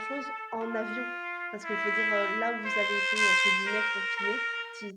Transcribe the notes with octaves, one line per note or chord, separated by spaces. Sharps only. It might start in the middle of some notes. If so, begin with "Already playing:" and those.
Already playing: A4
F4
E4
C5
C5
A#4
A#4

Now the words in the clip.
chose en avion. Parce que je veux dire, euh, là où vous avez été, entre guillemets, confiné, tu,